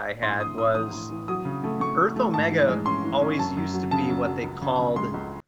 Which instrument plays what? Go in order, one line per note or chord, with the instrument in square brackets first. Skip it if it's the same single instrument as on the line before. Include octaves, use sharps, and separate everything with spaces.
[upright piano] A2 C6
A2 D#6
A2 D#6
E3 D#6
A2
E3
F#3 D#6
C#3
A3
A3 C#6
A3
A3
G#2 A5
E3
G#3
C#4 C6
E3
C#4
F#2 A5
F#2
F#3
C#3 A5
F#2
F#3
C#2
C#3
C#2
G#3 C6
C#2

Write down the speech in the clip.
I had was Earth Omega always used to be what they called